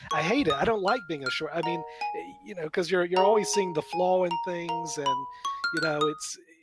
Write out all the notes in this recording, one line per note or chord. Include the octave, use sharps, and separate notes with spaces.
A#4 D#5 F#5 C#6
D#6
F6
F6
A#4 D#5 F#5 A#5
G#5
G#4 D#5 F#5 A#5
A#5
G#5
A#5
A#4 F5 A#5
B5
C#6
F6
F#6
F6
D#6